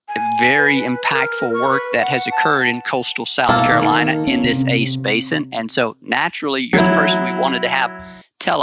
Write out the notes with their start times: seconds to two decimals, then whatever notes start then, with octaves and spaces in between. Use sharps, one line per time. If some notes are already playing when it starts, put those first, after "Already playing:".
0.08 G#5
0.58 B4
1.13 A#4
1.54 C#6
1.72 B4
1.99 F#5
2.31 A5
3.49 B2 A#3 A4
3.71 D#3
4.27 C#4
4.44 C3
6.73 F#3 E4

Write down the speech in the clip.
very impactful work that has occurred in coastal South Carolina in this ACE basin. And so, naturally, you're the person we wanted to have tell